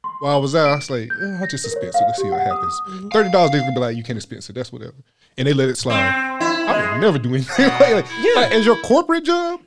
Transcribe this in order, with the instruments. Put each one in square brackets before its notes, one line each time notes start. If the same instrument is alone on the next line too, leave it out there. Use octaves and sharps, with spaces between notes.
[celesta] C6
F#7
D7
G6
A#6
A#4
C#5
F5
G4
F#5
D#6
D#6
[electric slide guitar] F5
[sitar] C4
E4
G#3
[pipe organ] B2 F#5 D#6
E4